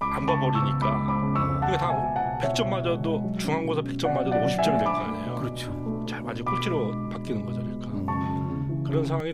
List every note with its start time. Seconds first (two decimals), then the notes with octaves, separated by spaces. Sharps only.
0.01 C#2 B5 D6
0.21 C#3
0.28 A5 C#6
0.41 C#3
0.55 C#6 E6
0.62 B3
0.82 C#2 B5 D6
1.02 C#2
1.09 B5 D6
1.22 C#3
1.35 C#6 E6
1.42 C#2
1.62 G#3 F#5 A5
1.83 B2
1.89 E5 G#5
2.03 B2
2.16 F#5 A5
2.23 B2
2.43 B2 C#5 E5
2.64 B2
2.84 G#3
3.04 G#3
3.24 F#3
3.44 C#4
3.64 B2
3.85 C#4
4.04 B2 D5 F#5
4.24 F#3
4.31 D5 F#5
4.45 F#3
4.58 E5 G#5
4.65 A3
4.85 D4 B5 D6
5.05 A3
5.26 B2
5.45 B2
5.66 D4
5.86 A3
6.06 A3
6.27 B2
6.46 B2 B5 D6
6.66 G#3
6.87 D4
7.07 B2
7.27 G#3
7.48 B2
7.68 B2
7.88 G#3
8.08 C#3 A5 C#6
8.29 C#3
8.49 C#3
8.69 E3
8.89 C#3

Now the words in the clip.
안 봐버리니까. 어. 그러니까 다 100점 맞아도 중앙고사 100점 맞아도 50점이 될거 아니에요. 그렇죠. 잘 맞이 꼴찌로 바뀌는 거죠, 그러니까. 음. 그런 상황이